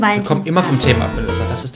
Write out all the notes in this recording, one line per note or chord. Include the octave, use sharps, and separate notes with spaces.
C4 D#4 F#4
F2 D#3 A3 A#4 B4
F#1
F2 F3 E4 A4 A#4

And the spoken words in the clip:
Valentinstag? kommen immer vom Thema ab, Melissa. Das ist